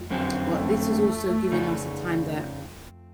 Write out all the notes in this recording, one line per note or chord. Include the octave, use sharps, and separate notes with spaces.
F#2 D3 C4
A3
C#3 D#4